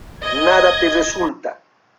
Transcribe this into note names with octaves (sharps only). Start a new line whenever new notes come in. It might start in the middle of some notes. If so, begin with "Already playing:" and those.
D#5 G#6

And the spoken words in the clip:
nada te resulta.